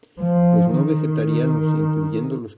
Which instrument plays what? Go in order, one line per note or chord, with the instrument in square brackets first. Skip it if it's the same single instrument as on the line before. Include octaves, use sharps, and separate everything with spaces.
[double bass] F3
D#3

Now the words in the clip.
Los no vegetarianos, incluyendo los